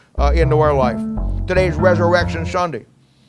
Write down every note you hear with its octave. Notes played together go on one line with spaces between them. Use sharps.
B1
C3
D2
A3
F#1
D2
G#2
F2